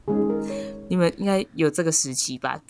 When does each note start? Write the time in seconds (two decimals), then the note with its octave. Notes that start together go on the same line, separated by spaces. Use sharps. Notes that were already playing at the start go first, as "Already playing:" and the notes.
0.08 D#3 G#3 C#4 G#4
0.30 A#4
0.50 C#5